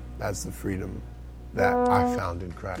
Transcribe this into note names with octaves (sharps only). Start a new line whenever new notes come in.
B3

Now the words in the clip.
That's the freedom that I found in Christ.